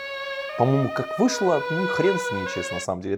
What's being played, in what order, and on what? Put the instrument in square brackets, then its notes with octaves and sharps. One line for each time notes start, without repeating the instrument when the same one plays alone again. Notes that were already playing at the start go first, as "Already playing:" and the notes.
Already playing: [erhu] C#5
D#5
B4
C#5